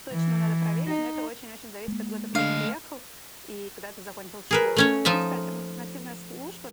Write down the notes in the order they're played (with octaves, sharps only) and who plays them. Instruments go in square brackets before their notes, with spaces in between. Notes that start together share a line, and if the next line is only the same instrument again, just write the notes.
[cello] E3
D#4
[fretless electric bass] G#3 A#3
[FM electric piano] D3 [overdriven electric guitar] A3 D#5 [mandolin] F5
[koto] G#4 A#4 B4
A3 C#4 C#5
F3 D#4 F4 E5